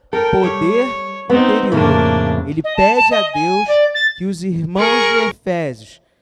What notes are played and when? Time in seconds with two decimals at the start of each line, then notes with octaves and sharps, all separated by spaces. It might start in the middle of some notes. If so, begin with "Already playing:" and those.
0.13 A4 A#4 G5
0.44 G3 C#5
1.30 B3 C4 D#4
1.72 F2 A2 C#3 A#3 D4
2.64 D#5
2.76 A5
2.96 A5
3.11 D#5
3.33 G#5
3.67 D5
3.95 A6
4.78 G#4 A#4 C#6